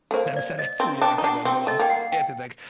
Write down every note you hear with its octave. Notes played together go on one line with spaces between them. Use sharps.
A3
A#3 C5
D5
D#5
C4
D4 G5
D#4
D4 F#5
C4 G5
A3 D#5
A#3 G5
F#5
G5